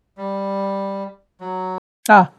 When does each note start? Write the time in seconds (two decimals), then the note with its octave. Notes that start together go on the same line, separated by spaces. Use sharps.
0.18 G3
1.41 F#3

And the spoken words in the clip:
啊！